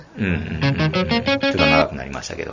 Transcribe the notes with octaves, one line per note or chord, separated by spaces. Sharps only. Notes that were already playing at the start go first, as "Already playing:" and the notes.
C#3
D#3
F#3
A#3
C#4
C#4
C#4